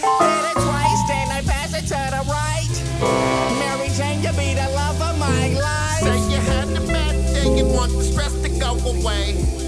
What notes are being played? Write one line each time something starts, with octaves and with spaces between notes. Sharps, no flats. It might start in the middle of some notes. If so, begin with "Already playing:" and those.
A4 G5 C6
G#1 F4 E5 D#6
A#2 C#5
A5 A#5
C2 C3 A4 B4 B5 C#6 D6
C#3 E3 B3 A4 B4
G#6
C#2 G#3 F#4 E5 C#6
D3 A3 C4 G#4 C5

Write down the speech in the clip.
hit it twice, then I pass it to the right. Mary Jane, you be the love of my life. Say you had a bad day and want the stress to go away.